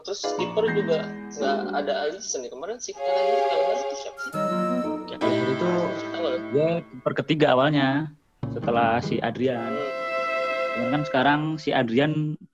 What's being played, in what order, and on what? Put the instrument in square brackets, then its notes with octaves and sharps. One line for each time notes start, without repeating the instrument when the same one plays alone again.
[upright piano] D#4 F4 G#4 B4 D5 F5
A#1 A#5 C#6 E7 F#7
E2 G#3 G6 A#6 C7
G#3 C4 D4 F#4 G4
G3
[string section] G4 G#4 C#5 F5
[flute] F6
[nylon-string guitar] D#3 C#5 [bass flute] G3 [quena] D#5 [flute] E6
[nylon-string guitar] F#3 A#3 [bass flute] F4
[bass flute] B3
[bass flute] D#4 [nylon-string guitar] A4 D5 D#5
[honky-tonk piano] A2 D#4 E4 G4
[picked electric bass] C2 A#2 C#3
D2 D#3 G3 G#3
G#2 C#3 A3
F#2
D#3 E3 G3 G#3
[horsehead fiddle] C5 E5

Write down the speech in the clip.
Terus kiper juga enggak ada Alisson nih. Kemarin si Kaleher, Kaleher tuh siapa sih? Leher itu lo? dia kiper ketiga awalnya setelah si Adrian. Hmm. Cuman kan sekarang si Adrian